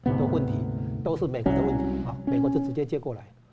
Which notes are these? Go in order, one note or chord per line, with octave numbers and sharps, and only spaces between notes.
D2 G#2 C3 B3
C2 F#3 C#4
C#4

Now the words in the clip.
的问题，都是美国的问题啊，美国就直接接过来。